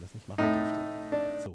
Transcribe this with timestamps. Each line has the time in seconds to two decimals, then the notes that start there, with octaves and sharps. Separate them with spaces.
0.38 A2 A3 D#4
1.12 D4